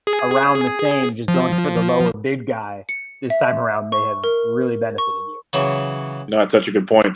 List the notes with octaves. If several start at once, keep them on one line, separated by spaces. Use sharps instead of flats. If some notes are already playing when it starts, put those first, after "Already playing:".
G#4
F3
C#7
E5
C#6
A#4
C#6
C#3 E3 F#3